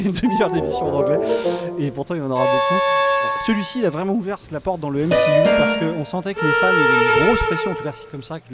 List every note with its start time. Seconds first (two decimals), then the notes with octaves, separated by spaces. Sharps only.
0.26 A5
0.40 F#4
0.55 D#2
0.71 B3
0.83 F2
0.98 G3
1.14 A2
1.28 A#4
1.44 F3
2.37 C#5 A5
5.11 B4 D5 D#5
5.45 A3 A#3 A#4 F5
6.36 A4 A#4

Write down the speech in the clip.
demi-heure d'émission en anglais. Et pourtant, il y en aura beaucoup. Euh, Celui-ci, il a vraiment ouvert la porte dans le MCU parce qu'on sentait que les fans, il y avait une grosse pression, en tout cas c'est comme ça que